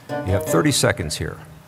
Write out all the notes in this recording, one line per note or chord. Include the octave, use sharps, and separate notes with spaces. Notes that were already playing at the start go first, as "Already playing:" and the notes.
D3
D#3
D3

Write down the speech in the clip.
You have 30 seconds here.